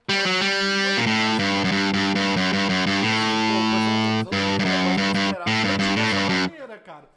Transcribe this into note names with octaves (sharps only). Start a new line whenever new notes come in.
G3
F#3
G3
A#2
A2
G2
F#2
G2
G2
G2
F#2
G2
F#2
G2
A2
G2
G2
F#2
G2
G2
A2
G2
G2
A2
G2
F#2